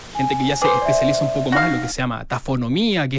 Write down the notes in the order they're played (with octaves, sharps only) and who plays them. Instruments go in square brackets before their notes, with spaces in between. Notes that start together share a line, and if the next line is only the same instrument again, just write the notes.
[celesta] G#5
[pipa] G#4 C5 [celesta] B4 D6
[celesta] D5 E5
[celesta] D#4 A#6 [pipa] F#4 F5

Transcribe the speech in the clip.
gente que ya se especializa un poco más en lo que se llama tafonomía, que